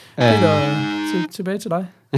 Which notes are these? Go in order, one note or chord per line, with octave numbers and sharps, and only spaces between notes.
D#4 G#5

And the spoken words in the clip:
Ja, Peter, til, tilbage til dig.